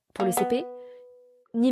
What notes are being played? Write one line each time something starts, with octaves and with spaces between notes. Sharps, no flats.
A#3
B3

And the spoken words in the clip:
pour le CP, ni